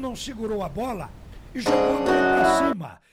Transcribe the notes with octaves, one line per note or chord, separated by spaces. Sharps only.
G#2 C#3 D4
F#2 D4 D#4 F#4
E4